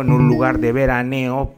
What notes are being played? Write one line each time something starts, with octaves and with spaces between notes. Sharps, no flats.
D3
D3
D#4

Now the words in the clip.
en un lugar de veraneo